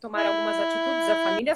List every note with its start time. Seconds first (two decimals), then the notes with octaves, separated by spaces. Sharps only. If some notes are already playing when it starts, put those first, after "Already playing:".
0.16 E4